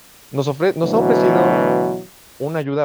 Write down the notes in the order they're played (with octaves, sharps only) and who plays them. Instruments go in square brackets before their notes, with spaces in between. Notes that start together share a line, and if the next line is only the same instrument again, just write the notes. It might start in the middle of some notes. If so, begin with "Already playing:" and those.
[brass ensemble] D2 B2 E3 F#3